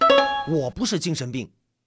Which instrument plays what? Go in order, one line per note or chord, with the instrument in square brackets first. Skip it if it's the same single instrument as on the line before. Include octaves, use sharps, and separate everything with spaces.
[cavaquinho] E5
C#5
G#5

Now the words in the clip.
我不是精神病，